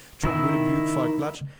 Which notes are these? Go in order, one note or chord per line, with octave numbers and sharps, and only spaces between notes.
D#3 E4 E6